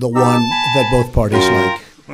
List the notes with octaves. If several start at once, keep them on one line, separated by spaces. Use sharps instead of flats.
D#4 G4 A5 E6
G#5 B5
F#2 F4 A#4 G5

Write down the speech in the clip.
the one that both parties like.